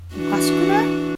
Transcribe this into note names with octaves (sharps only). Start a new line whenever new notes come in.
E3 D4 F#4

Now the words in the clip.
おかしくない？